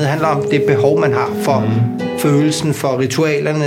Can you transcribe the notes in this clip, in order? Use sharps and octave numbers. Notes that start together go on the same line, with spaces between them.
G2 G#3 G#4 A#4 D#5
B2 F#3 G#3 A#3
E4 G4 B4 D5 G#5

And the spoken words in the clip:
Det handler om det behov, man har for, mm. følelsen for ritualerne.